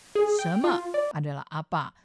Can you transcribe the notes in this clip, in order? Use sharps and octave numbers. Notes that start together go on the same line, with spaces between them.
G#4
G5
F4
D5